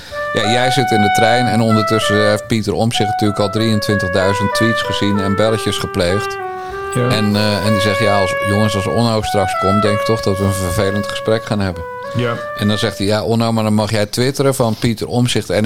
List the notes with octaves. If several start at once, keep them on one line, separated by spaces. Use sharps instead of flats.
D5
F#5
F#5
E5
D5
F#5
E5
C#5
C#5
B4
D5
B4
A4
G4
G4
F#4
G4
B4
C#5
F#5
E5
C#5
C#5
B4
C#5
D5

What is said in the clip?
Ja, jij zit in de trein en ondertussen heeft Pieter Omtzigt natuurlijk al 23.000 tweets gezien en belletjes gepleegd. Ja. En, eh, en die zegt, ja, als, jongens, als Onno straks komt, denk ik toch dat we een vervelend gesprek gaan hebben. ja. En dan zegt hij, ja, Onno, maar dan mag jij twitteren van Pieter Omzicht en